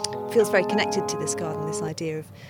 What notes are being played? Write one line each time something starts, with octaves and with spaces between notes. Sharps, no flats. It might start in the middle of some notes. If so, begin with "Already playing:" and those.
Already playing: G#3 A5
B2
G#3
A5
C#3 G#5
G#3
C#3
G#3